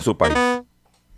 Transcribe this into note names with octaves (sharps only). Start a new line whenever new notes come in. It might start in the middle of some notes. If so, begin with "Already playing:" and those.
A#3
D#4
B3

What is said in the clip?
su país.